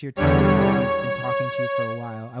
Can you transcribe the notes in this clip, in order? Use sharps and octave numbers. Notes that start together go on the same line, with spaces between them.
E2 D3 G3 C#5